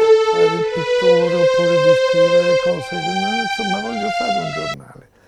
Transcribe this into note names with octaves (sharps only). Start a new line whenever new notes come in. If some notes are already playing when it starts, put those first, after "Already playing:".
Already playing: A4
B4
C5
G5
F5
E5